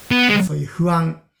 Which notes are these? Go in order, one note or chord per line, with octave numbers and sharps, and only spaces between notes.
B3
G#3